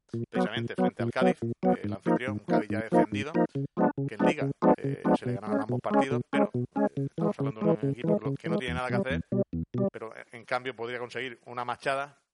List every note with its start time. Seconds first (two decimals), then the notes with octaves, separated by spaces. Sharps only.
0.14 A#2
0.35 F#3 B3
0.56 A#2
0.78 F#3 B3
1.00 A#2
1.21 F#3 B3
1.42 A#2
1.63 F#3 B3
1.84 G#2
2.06 F3 A#3 D#4
2.28 G#2
2.48 F3 A#3 D#4
2.70 G#2
2.92 F3 A#3 D#4
3.12 G#2
3.34 F3 A#3 D#4
3.55 C#3
3.77 F3 G#3 B3 D4
3.98 C#3
4.20 F3 G#3 B3 D4
4.41 C#3
4.62 F3 G#3 B3 D4
4.84 C#3
5.05 F3 G#3 B3 D4
5.26 B2
5.47 G#3
5.52 C#4
5.69 B2
5.91 G#3 C#4
6.11 B2
6.33 G#3 C#4
6.54 B2
6.76 G#3 C#4
6.97 C#3
7.18 E3 G#3
7.40 C#3
7.61 E3 G#3
7.83 C#3
8.04 E3 G#3
8.25 C#3
8.46 E3 G#3
8.68 E2
8.90 B2 G3
9.10 E2
9.32 B2 G3
9.53 E2
9.74 B2 G3